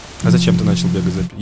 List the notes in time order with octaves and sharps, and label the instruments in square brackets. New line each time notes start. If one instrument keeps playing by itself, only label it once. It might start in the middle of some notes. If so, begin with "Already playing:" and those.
[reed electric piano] C2 C3 F3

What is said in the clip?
А зачем ты начал бегать за пивом?